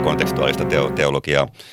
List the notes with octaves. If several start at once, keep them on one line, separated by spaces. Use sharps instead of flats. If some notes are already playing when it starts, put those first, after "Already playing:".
Already playing: C#2 C3 F#3 C4 F#4
C#2
C3 F#3 C4 F#4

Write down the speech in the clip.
kontekstuaalista teo, teologiaa.